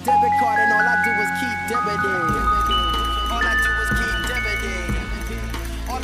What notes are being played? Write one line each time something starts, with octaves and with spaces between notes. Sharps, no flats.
G#5
B6
G#6
F#6
C#7
F#6
C#7
D#6
F#6
D#6
D#6
F#7
F#7
F#7
A6
F#6
F#6
F#7
C#7